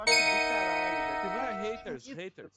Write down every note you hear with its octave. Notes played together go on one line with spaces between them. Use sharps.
A#3 D#4 E5 F#5 C#7 D#7